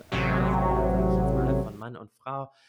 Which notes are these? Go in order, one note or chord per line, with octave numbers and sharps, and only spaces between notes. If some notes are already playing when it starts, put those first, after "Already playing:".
A1 C3 F#3